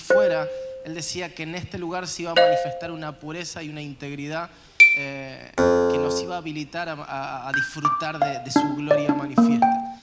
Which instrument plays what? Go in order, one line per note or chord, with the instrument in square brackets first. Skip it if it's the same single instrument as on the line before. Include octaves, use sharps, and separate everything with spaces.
[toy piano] C5
[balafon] C5 D#5 F5
[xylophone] D7
[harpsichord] F2
[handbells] G6
D6
F5
D4
D5
D4
A#3
G5